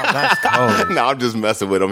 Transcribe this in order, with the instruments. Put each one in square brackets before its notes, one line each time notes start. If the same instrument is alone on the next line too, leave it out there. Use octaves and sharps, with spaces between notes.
[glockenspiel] A6
[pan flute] E6 [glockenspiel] D7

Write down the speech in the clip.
Oh, no, I'm just messing with him.